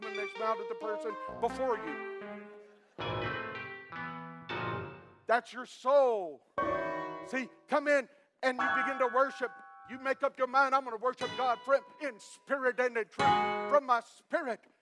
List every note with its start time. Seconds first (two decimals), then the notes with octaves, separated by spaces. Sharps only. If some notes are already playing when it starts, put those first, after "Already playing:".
0.02 G4
0.15 D6
0.35 A#4
0.81 D#4
1.10 C5
1.28 B1
1.50 C4
1.73 A3
1.87 G4
2.21 G#3
2.99 G#1 C#2 A#2 E3 D5 G#5
3.22 A3 C4 B4
3.55 G4
3.92 E3 B3
4.49 G1 A#2 F3 D#4 F#4 A5
6.58 D#3 E4 F#4 C#5 D5 C#6
8.59 G5 C#6 E6 F#6 G#6
11.21 B4
13.19 G#3 F#4 B4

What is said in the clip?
when they smiled at the person before you. That's your soul. See, come in and you begin to worship. You make up your mind, I'm going to worship God friend, in spirit and in truth. From my spirit,